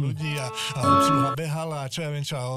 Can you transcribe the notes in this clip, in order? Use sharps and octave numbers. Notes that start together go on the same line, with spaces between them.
A3
A3 C#4 F4 C#6 E6